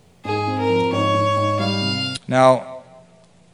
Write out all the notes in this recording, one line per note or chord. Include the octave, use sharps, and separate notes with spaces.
G#2 G#4
C4
A#4
F3
G#2 C#5
G#2
G#2
G3 F5
C3